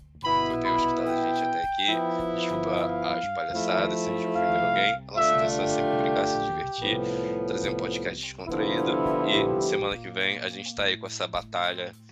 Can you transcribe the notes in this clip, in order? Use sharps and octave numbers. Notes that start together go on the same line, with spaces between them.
B2 B3 E4 B5
B5
G5
F3 B3 E4
F5
F3 A3 E4
F5
D3 A3 D4 F4 E5
G4
A2 F3 B3
G2 D3 F3 B3 E4
G4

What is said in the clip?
por ter escutado a gente até aqui. Desculpa as palhaçadas se a gente ofendeu alguém. A nossa intenção é sempre brincar, se divertir, trazer um podcast descontraído. E semana que vem a gente tá aí com essa batalha